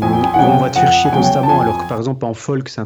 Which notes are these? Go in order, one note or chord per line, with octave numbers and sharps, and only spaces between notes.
F2 G#5
G5
G#5
F#5
C#3 F#3 G5
F2 F#5
G#5
C#3 F#3 G5
A5
F2 G#5